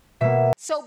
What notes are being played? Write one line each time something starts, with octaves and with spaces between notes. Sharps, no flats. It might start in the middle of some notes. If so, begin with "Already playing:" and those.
B2 A#3 E5